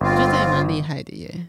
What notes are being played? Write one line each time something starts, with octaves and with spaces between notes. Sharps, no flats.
G1 C4 F4